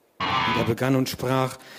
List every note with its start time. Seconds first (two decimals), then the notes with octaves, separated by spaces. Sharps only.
0.21 F#2
0.26 F2
0.32 C3
0.37 E2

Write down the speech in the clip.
Und er begann und sprach,